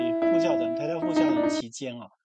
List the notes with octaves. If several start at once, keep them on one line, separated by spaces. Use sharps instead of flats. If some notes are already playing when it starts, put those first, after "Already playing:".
Already playing: E4
E4
D#4
D#4
D#4
D4
D#4